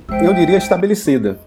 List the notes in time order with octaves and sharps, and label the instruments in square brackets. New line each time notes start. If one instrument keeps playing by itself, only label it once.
[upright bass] G#3 [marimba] C5 E6 [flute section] E5 G5